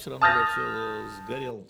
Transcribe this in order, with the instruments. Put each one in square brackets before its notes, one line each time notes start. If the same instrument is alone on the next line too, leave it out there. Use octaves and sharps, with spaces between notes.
[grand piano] A5 D#6 F6 G6 A6 A#6